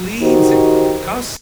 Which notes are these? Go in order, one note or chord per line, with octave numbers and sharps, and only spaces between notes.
D#3 D#4 F#4 G4 C5